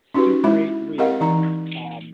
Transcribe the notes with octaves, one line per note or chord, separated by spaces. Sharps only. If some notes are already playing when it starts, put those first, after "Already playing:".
C#4 D#4 F#4 G4 B4
G#3 E4 E5 B5
C4 G4 A#4 D#5 F5 F#5
E3 D#4 A#5